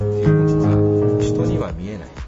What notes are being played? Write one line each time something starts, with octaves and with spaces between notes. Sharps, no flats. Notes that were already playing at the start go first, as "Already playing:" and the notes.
Already playing: G#2
D#3
G#2
A#2
A#2